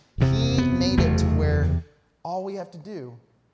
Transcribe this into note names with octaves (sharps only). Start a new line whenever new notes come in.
F#1 E2 C3
B3
F#1 E2 C3 A3